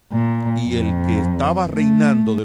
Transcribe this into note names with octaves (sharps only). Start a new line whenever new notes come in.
A#2
F2
A3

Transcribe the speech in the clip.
y el que estaba reinando de